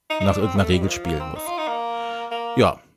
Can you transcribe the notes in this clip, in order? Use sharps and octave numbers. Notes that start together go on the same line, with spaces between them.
D#4
D#4
D4
C4
A3
G3
D#3
F3
A#3
C4
D#4
F4
D#4
A#3
A#3